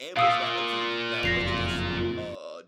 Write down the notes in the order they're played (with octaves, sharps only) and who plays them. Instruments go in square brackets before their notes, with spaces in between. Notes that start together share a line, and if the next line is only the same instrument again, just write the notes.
[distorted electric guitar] A#2 [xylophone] F5 D#6 E6
[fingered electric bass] F#1 F2 [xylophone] A#6 C7 F7